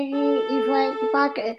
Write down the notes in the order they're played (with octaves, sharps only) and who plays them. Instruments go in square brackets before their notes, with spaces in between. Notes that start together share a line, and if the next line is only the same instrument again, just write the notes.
[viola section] A4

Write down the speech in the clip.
e tipo, ah,